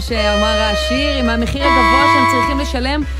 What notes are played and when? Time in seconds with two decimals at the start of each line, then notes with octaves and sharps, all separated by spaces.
0.16 D#5
1.61 E4 C#6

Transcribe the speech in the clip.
שאמר השיר, עם המחיר הגבוה שהם צריכים לשלם